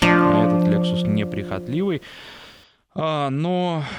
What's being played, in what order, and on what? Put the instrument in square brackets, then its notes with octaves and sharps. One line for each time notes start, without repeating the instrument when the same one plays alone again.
[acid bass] F3 [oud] D4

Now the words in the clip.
Этот Lexus неприхотливый. А, но